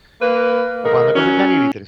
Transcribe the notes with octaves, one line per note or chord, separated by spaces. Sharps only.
A#3 B4
D#3 G#3 A4 A#4
F#3 C#4